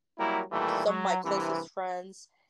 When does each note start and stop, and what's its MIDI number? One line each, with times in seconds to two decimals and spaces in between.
0.18 0.42 54
0.18 0.42 55
0.18 0.42 58
0.18 0.42 64
0.18 0.42 70
0.52 0.86 46
0.52 0.86 51
0.52 0.86 52
0.52 0.86 55
0.52 0.86 57
0.87 1.19 54
1.24 1.62 36
1.24 1.62 43
1.24 1.62 48
1.24 1.62 52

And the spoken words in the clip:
some of my closest friends